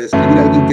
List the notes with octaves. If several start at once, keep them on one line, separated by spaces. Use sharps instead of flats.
F#2 E3 A3